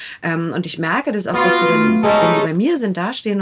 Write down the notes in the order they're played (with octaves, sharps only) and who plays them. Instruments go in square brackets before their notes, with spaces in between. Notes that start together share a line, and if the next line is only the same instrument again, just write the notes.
[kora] B3 F#4 [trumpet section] F4 [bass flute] B4
[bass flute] A3
[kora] G#3 A3 C#4 [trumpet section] D#4 E4 A4 [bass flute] G4